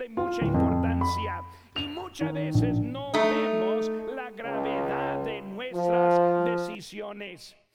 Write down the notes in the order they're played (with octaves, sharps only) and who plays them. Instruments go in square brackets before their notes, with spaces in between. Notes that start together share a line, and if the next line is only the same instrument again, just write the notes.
[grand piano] F4
D1
F2
B5
F7
D#3
A#1
[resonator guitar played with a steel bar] A3 D#4
[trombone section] C#2
F3